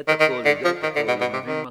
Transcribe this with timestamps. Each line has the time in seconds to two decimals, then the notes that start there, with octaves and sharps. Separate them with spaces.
0.08 D#3
0.20 D#3
0.45 D3
0.64 F3
0.83 D#3
0.96 D3
1.08 B2
1.21 B2
1.33 C3
1.46 D#3